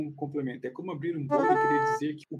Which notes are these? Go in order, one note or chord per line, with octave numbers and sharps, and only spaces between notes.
D4
C#4
A4
F#4
A4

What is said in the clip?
complementa. É como abrir um bolo e querer dizer que o